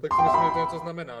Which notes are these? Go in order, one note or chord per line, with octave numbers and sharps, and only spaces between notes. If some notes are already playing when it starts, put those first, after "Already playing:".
C6
G5
E5
B5